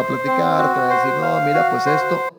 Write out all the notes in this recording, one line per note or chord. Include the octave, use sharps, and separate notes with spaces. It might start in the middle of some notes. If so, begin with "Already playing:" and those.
Already playing: C5
C4
F#4
C5
F5
F#4
C5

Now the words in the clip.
a platicar, te va a decir, no, mira, pues esto.